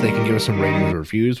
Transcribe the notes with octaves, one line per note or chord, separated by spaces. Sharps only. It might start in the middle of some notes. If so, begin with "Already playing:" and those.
Already playing: D#3 G3 A#3 G4 A#4
D#3 G3 D#4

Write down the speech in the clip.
They can give us some ratings or reviews.